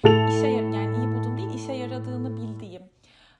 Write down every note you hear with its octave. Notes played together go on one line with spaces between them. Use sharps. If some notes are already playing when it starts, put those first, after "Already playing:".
A2 A4 F7